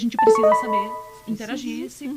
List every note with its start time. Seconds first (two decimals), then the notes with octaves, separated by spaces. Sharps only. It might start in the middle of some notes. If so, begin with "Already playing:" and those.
0.19 A5
0.27 A4
0.35 C#6
0.43 D#5
0.52 B5